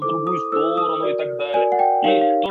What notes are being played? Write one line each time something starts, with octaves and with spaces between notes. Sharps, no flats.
E4 A4 C5 D6
D#6
E4 A4 C5 E6
D#6
F#4 A#4 D5
F#4 A#4 D5 G#5
F#5
G5
D#4 G4 A#4 C#5 F5
F5